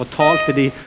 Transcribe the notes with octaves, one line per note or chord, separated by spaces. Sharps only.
D#5